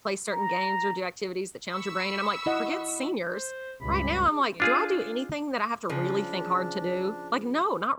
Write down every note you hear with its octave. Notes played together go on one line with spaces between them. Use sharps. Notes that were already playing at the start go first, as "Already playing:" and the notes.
A#5
B5 C#6 E6
E4 D#5 F#5
C5
C#2 G2 B5
D4 F4 G#4
C#3 F3 D4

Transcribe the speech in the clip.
play certain games or do activities that challenge your brain. And I'm like, forget seniors. Right now, I'm like, do I do anything that I have to really think hard to do? Like, no, not